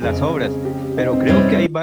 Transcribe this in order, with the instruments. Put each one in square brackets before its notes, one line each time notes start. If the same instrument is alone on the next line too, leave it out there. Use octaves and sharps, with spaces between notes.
[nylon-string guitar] F2 C#3 G#3 [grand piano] G#4
[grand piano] G4
D#4
C4
[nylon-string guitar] C3 G3 C#4 G#4 C5